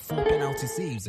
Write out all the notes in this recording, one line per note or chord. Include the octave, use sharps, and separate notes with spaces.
A#3
G#4
A4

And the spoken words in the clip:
four penalty saves